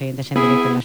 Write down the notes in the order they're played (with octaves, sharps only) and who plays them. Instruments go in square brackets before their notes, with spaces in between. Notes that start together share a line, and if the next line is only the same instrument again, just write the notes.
[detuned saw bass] B3 [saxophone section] E4 G#4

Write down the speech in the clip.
oyentes en directo en las